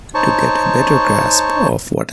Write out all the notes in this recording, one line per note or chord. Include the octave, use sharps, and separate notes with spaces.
D#4 C5 C#5 A5 C#6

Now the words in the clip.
to get a better grasp of what